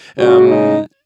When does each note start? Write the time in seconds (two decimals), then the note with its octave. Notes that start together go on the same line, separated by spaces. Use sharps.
0.18 C#3 G#3 C#4 F#4
0.48 D#4